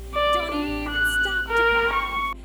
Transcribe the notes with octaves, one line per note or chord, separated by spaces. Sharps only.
D5
D4
F#6
A#4
C#6